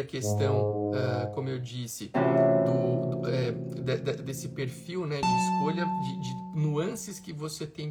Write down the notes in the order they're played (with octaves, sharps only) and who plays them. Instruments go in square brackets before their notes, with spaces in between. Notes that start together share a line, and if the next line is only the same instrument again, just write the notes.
[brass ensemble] G#2
G#2
[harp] A2 C3 E3 C#4 F4 F#4
[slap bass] F#3 [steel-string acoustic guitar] A5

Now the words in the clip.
a questão, uh, como eu disse, do, do é, de, de, desse perfil né, de escolha, de, de, nuances que você tem